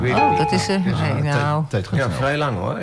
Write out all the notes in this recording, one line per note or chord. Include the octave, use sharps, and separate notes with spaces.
A4 F#5 G#5 A5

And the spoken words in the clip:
weet oh, niet. dat is een. Ja, nou. tijd, ja, vrij lang hoor.